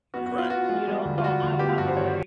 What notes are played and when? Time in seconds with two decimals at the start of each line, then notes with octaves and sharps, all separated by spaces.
0.14 B3 F#4
0.26 F#4
0.32 B3
0.38 F4
0.50 B3 F#4
0.69 G#3 F4
0.88 G3
1.05 D2
1.18 F4
1.24 G3 F#4
1.42 D2
1.59 B3 G4
1.70 F4
1.78 G2 F#4
1.88 C5
1.97 D#3 C#5